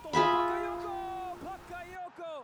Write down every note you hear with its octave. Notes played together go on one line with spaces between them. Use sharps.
F4 G#4 E5 B5